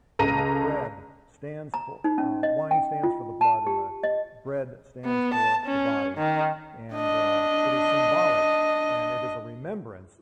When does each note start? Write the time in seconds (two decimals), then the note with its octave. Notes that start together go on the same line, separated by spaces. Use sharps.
0.19 C#2 C#3 A4 A#5 A#6 D#7
1.74 A#5
2.04 D#4
2.18 C#4
2.43 D#5
2.71 G5
3.03 F4
3.41 A5
3.67 G4
4.03 D#5
5.05 B3
5.34 A5
5.66 C#4
6.18 D#3
6.94 D4 D#5